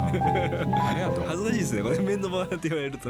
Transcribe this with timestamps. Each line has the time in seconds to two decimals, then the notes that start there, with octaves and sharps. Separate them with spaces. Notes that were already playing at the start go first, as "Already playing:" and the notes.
Already playing: F2 C3 G3 G5
0.21 G5
0.24 F2 G#5
0.65 C3 G3
0.73 G#5
0.80 B5
1.06 F2 C5
1.48 C3 F3 G#3
1.89 B4